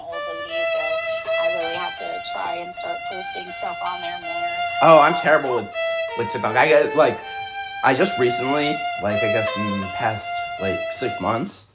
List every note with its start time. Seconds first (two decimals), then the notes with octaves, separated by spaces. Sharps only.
0.13 D5
0.51 E5
1.25 E5
1.63 G5
2.00 F5
2.74 F5
3.11 G5
3.49 F5
3.86 G5
4.24 F5
5.73 E5
6.10 A#4
6.48 A4
6.86 A4
7.23 G5
7.98 F5
9.10 E5
9.47 C5
9.84 F5
10.23 F5
10.60 E5
10.97 F5